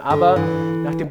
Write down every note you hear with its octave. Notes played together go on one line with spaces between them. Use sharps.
D3
E3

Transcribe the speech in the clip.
aber nach dem